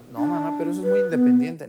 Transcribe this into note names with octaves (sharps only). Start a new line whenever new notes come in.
D4
B4
B3